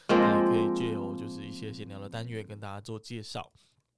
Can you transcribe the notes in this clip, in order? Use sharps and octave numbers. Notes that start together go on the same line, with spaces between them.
F3 G#3 A#3 C4